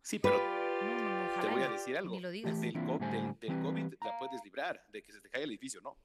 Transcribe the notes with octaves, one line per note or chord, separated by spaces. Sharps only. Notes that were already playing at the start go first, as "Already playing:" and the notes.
F4 G4 B4 D5
E3 A3 G4
E3 A#3 C4 D4 E4 F4
A2 D3 G3 A3 C5 G#5
E3 G3 C4 G4 B4
F5 A#5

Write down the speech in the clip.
Sí, pero No, no, no, ojalá. Te voy a decir algo. Ni lo digas. Del, del, del COVID la puedes librar, de que se te caiga el edificio, ¿no?